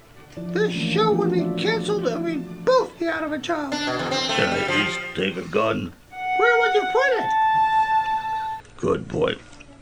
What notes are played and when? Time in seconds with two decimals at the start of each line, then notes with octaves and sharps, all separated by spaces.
0.37 F3 E4 D5
0.74 D#3 E3 A3 A#3 C#4 D4
1.12 F3 B3 D4 F4 F#4
1.38 A#3 D5 E5
3.72 D4
3.87 B2
3.99 E2
4.11 C4
4.29 A3
4.52 G3
4.68 F3
6.15 F#5
7.16 A5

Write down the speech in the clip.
This show would be canceled and we'd both be out of a job. Can I at least take a gun? Where would you put it? Good point.